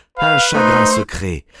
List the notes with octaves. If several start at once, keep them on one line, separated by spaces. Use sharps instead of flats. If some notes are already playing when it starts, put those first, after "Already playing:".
B4 F5
A3 D#4 C5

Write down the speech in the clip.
a un chagrin secret.